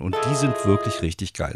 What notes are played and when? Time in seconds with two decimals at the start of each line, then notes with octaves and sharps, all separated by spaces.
0.13 E3 F4 G#4 A4 D#5 E5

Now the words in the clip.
Und die sind wirklich richtig geil.